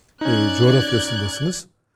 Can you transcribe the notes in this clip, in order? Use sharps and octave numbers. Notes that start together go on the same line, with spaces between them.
C#4 D#4 D5 F#6 G#6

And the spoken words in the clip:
e, coğrafyasındasınız